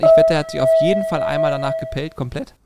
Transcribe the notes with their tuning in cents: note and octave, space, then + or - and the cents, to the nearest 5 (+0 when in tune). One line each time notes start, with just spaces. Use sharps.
E5 -25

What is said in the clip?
Ich wette, er hat sich auf jeden Fall einmal danach gepellt, komplett.